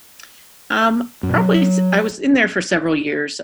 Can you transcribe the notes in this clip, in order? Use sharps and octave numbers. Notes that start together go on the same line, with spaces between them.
F#2
B2
F#3